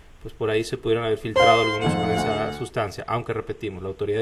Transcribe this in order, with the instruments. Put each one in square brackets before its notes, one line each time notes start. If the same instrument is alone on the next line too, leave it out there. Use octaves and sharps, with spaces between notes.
[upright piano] C5 F5 [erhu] C6
[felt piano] F2 G#2 A3 [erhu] F#5
[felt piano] D2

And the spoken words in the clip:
pues por ahí se pudieron haber filtrado algunos con esa sustancia, aunque repetimos, la autoridad